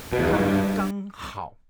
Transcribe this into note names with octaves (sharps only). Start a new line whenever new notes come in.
B2
E2
G2
G#2
G2